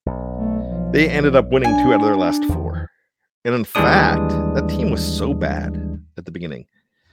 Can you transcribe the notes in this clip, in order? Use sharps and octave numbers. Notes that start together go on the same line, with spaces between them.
B1
A3
F3
D4 G#5
E2 D#3 F3
D#2 E3 G3 G#3 D4 D#6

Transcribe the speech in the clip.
they ended up winning two out of their last four. And in fact, that team was so bad at the beginning.